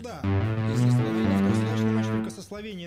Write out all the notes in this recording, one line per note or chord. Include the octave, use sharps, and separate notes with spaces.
G2
A2
A2
B2
A2
G2
A2